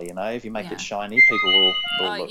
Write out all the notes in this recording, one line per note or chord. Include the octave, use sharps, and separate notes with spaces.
C7
D#6
F#7
F5